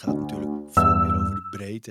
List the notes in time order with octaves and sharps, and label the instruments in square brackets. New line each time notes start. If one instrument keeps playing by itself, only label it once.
[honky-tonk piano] D2
[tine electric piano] E2 [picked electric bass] G2 [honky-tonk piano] E6